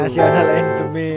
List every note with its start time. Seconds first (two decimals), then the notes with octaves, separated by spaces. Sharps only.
0.18 A2 F#4 G4 A4 C5 D5 E5 G#5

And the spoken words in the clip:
nasional anthem